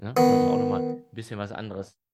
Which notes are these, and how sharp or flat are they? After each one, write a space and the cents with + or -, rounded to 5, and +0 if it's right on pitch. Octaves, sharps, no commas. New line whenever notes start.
D#3 +0 B3 +10